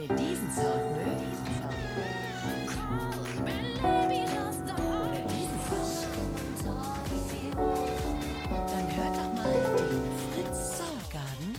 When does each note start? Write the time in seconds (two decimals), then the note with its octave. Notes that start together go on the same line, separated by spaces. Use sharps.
0.10 C2 G4
0.57 B2 F#4 A4
1.04 C2
1.50 B2
1.97 F#3 G4
2.44 C2
2.90 B2
3.37 C2
3.84 E3 F#4
4.31 F#2
4.78 E3
5.25 G1
5.71 E3 G4
6.17 G1
6.64 G1
7.10 F#2
7.57 D2 F#4 A4
8.04 D2
8.51 F#3
8.97 F#3
9.45 C3 C5
9.55 B4
9.65 A4
9.74 G4 B4
9.91 C3
10.37 F#3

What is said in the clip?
ihr diesen Sound mögt, oder diesen Sound, dann hört doch mal den Fritz Soundgarden